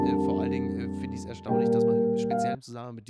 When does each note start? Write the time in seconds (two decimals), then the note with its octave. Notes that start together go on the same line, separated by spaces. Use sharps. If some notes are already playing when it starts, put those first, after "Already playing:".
Already playing: F2 D3 G3 A#3 A5
1.48 A#2 G3 A#3 G5
2.31 F5